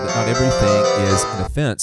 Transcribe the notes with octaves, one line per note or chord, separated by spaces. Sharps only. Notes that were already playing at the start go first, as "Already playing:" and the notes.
Already playing: C3
F3 C#5
F3 E5
D5
C3
D#5
B3 D5
D5
A2 D#5